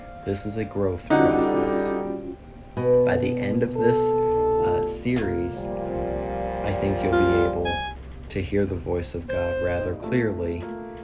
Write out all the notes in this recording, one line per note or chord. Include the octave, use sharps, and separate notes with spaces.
D3 G3 C#4 D#4 F4 F#4 F#5
B2
A4
A#2 F3 G3
F4
G#5
C5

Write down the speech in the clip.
This is a growth process. By the end of this uh, series, I think you'll be able to hear the voice of God rather clearly,